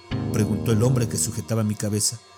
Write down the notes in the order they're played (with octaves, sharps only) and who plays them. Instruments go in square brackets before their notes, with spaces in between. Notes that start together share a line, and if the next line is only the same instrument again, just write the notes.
[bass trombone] D#2 [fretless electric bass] G#2 C3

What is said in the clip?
preguntó el hombre que sujetaba mi cabeza,